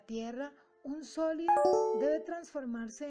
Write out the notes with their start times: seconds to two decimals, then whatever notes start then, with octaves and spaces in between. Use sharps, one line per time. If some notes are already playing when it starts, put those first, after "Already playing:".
1.48 G#5
1.57 D5
1.65 F#4
1.73 A4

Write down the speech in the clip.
Tierra, un sólido debe transformarse